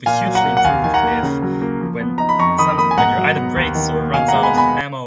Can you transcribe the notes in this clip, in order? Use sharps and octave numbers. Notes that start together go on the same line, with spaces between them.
A#2 F5 G#5
F#3
F#5 A#5
A#3
F#5
D#2 F5 G#5
D#3 G#5
F#5 A#5
A#3
C#3
F#3
A#3
F3
B3
D#4 A#5
B5
F2 A#5 C#6
D#3 B5 D#6
A#3 B5 D#6
G#5
G#2 F#5 A#5
F#3
B3
D#2
D#3
A#3
B2 F5 G#5
F#5 A#5
G#3
G#5 B5
B3 G#5 B5